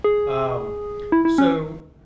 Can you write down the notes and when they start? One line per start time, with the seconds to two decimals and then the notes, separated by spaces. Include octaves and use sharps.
0.04 G#4
1.12 E4
1.25 E4
1.38 C#4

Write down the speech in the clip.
Um, so